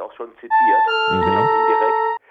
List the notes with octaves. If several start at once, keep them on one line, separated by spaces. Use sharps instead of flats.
A5
A4 F6
A#5